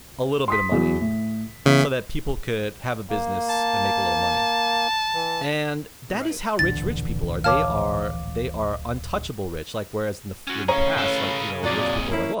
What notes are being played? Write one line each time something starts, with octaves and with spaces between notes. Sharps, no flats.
C6 D#6 B6
E2 F#3
A2
C#3 E3 B3 B6
A#3
A5
E3
D1 A#1 D3 E3 A6
C#5 F5 A5 D6 F6
C#4 F#4
A2 C#4 G#4 C#5 F5 A#5
A4 B4
F2 A#2 F#3 D5
A#3 C#4 E4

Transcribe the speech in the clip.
a little bit of money so that people could have a business and make a little money. And that is Right. how rich rich people are. They are they are untouchable rich. Like whereas in the in the past, like you know, rich people were like, well,